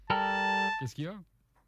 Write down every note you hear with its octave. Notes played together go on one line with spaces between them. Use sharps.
G3 A4 A#4 A5